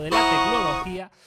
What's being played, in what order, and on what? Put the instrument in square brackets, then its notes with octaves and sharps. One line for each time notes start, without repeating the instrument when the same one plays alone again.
[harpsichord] E4 C5 [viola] F#5 A#5 [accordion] C#6 D#6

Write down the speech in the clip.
de la tecnología.